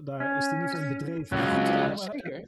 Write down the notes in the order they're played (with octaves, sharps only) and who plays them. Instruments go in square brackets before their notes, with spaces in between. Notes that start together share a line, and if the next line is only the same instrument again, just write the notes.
[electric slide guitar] C#4
[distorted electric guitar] C#2 [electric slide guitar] F#3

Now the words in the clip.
daar is hij niet van bedreven. En goed, Ja, zeker.